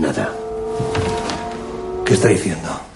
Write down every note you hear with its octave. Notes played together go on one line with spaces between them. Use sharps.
A2
F3 A#3
A2
F3 A#3
A2
F3 A#3
A2
F3 A#3
F#2
D3 F#3
F#2
D3 F#3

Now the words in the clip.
nada. ¿Qué está diciendo?